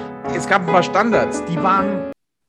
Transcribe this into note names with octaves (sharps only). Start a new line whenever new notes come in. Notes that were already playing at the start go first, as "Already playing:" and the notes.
Already playing: C#3 G#3 B3 A4
C#3 G#3 B3
C#3 G#3 B3 G#4 B4
B2 A3 G#4 B4
D4
B2 A3 D4
C#4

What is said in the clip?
es gab ein paar Standards, die waren